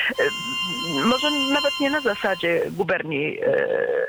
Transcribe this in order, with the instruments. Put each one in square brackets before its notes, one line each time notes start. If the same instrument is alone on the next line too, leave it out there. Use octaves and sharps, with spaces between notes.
[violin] C6 F6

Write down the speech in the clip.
E, może nawet nie na zasadzie guberni e,